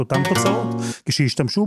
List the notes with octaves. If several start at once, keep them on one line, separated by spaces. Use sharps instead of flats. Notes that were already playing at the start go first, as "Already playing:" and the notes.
F#3
F#3
A#2
C#4